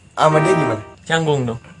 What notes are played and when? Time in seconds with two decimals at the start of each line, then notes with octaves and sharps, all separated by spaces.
0.30 A#2 D#4 E4 G4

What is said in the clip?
sama dia gimana? Canggung dong.